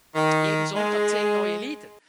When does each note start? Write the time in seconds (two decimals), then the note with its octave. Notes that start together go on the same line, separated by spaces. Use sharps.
0.15 D#3
0.75 G#3